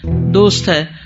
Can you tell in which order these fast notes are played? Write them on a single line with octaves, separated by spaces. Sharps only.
E2 E3 B2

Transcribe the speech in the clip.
دوست ہے۔